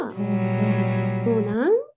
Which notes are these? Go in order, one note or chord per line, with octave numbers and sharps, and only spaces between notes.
A#2 F#3 G3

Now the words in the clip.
うんうん。もう何